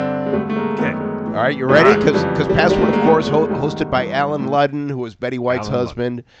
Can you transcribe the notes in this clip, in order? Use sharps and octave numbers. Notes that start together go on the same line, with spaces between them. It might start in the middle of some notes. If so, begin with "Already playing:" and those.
Already playing: G2 D3 C4 D4
G#3
G2 D3 G3 A3
A3
G#3 A#3
F#2 D#3 A3 B3
G#3
A2 E3
F#2 C#3 E3 G3 A3
G#3
F2 C#3 E3 G3
G3
G#2 D#3 G#3
G3
A#3
G3 A3
G#3 A#3
E2 B2 A3 B3
G#3
G#2 D#3 G3 A3
G2 E3
A2